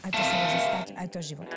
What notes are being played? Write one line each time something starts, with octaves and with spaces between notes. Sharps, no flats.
E5 F5 A5